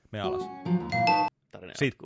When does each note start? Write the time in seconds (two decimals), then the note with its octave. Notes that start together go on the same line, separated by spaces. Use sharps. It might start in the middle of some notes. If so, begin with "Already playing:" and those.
0.24 F#4
0.41 C#4
0.65 F3 F#3
0.80 D#2
0.92 A#2 E3 F5
1.07 D#4 B4 C#5 A5